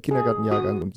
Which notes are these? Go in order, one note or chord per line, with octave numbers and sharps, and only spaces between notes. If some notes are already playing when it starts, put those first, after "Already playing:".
G#4
F#4 D#6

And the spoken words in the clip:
Kindergartenjahrgang und